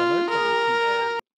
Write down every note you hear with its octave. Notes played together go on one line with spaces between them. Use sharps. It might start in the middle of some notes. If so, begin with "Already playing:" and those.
Already playing: F4
A#4